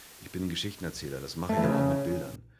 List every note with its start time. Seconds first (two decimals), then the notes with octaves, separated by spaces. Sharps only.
1.49 A3
1.57 E3
1.64 C#3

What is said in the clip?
ich bin ein Geschichtenerzähler, das mache ich aber auch mit Bildern.